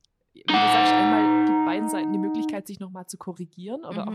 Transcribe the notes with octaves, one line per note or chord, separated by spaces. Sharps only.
D#4 F#5